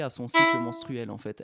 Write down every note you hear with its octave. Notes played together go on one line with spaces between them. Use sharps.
E4